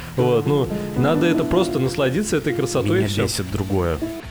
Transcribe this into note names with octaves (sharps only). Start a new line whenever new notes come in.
D3
F3
G#3
B3
D4
E4
F4
F4
E4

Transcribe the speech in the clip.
Вот, ну, надо это просто насладиться этой красотой Меня бесит другое.